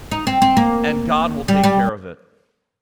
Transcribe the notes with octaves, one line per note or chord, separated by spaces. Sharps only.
D#4
C4
C4
A#3
G3
G3